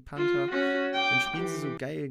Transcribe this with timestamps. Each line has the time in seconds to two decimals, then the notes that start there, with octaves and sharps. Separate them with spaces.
0.17 F4
0.52 C#4 F#4
0.94 G5 D6
1.38 E3 G4